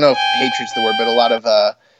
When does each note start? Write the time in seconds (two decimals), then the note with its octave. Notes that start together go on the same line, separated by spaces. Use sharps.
0.12 G5 G#5
0.73 G5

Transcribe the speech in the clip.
know if hatred's the word, but a lot of uh,